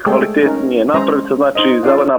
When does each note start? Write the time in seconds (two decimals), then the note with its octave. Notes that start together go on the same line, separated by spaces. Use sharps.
0.06 G#3 A3 G#4 A4 C#5 G5
0.43 C#4 D#4 A#4
0.94 G#3 C#4 C5 A#5
1.55 D#4 C5 D#5
1.83 C#4 F4 A4 D5 F5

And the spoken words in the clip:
kvalitetnije, napraviti se znači zelena